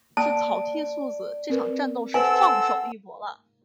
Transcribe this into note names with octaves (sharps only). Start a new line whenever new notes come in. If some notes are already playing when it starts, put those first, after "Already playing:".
A#3 D5 G5 A5
C4 A#4 B4
C4 A4 B4 C5 F#5 G#5 E6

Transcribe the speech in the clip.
是草剃素子这场战斗是放手一搏了，